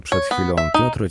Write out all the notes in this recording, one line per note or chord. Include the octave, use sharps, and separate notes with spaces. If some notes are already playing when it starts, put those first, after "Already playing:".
C#5
B3
E5
D#4